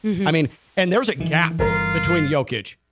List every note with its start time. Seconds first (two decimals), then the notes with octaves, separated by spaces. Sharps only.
1.20 D#3 E3
1.60 G1 D3 F4 A#4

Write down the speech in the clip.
Mm-hmm. I mean, and there's a gap between Jokic